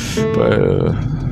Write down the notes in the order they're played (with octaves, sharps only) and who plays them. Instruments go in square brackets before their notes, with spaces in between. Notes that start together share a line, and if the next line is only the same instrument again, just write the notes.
[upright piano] A3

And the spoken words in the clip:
bei